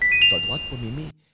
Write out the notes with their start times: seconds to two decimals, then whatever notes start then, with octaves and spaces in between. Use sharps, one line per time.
0.02 B6
0.12 D#7
0.22 F7